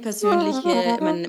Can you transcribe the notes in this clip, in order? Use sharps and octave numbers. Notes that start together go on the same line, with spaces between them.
G#4
F4
D#4
C4
F4
A#3
A#3
D#4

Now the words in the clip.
persönliche, meine,